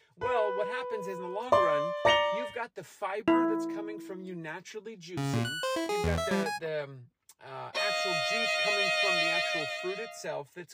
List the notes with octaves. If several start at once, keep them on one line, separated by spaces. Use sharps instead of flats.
B4
D5 C6
D5 A#5 A#6 C#7 F7 G7
E4
C#3
A#2
F#6
C5
E4
G#4
E2
E5
G3
G#5
D#5 F5